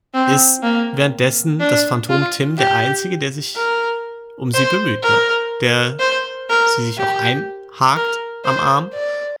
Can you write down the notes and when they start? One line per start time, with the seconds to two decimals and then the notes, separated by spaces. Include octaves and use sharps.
0.14 C4
0.62 A#3
1.60 D4
2.09 F4
2.58 G4
3.56 A#4
4.54 C5
5.02 A#4
5.99 C5
6.49 A#4
6.97 G4
7.95 A#4
8.44 C5
8.93 D5